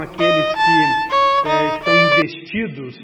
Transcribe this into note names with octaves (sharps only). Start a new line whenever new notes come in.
D#5
A5
C#5
D#4
D5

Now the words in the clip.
àqueles que é, estão investidos